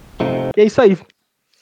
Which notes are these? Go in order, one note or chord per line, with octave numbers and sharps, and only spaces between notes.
C3 F3 A3 D#4